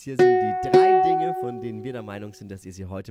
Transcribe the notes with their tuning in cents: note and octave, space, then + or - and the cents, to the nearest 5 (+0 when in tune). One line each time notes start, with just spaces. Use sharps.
F#4 -5
F#4 +20